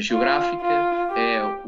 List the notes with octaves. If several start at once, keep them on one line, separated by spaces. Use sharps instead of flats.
F4
F4
G4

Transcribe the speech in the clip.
geográfica, é,